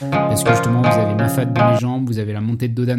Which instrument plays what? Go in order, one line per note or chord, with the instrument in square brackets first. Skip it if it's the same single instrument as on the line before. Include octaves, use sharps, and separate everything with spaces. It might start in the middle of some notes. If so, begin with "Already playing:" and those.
Already playing: [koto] C#3
F3 G#3
A#2 F3 F4
F3 G#3
C#3
F3 G#3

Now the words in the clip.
parce que justement vous avez Mafat dans les jambes, vous avez la montée de Dodan